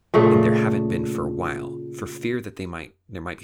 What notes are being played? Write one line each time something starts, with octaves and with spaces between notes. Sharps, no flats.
A#2 C#3 A3